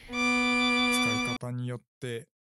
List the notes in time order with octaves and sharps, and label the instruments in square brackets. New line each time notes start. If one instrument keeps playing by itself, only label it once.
[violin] B3 D6